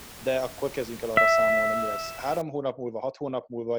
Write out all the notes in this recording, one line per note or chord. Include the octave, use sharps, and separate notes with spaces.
E5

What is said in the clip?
de akkor kezdjünk el arra számolni, hogy mi lesz három hónap múlva, hat hónap múlva,